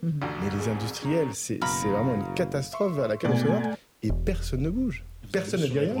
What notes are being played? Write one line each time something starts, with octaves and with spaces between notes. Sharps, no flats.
A1 D2 D3
G#2 C4 G#4 G#5
C#4 A#5
F#1 B2 F5 A#5 B5 A#6
E5 C6 C#6
G#2 B2 A3 D5 F#5 G#5
E1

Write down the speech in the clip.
Mhm. Mais les industriels, c'est vraiment une catastrophe vers laquelle on s'oriente et personne ne bouge. Personne ne dit rien.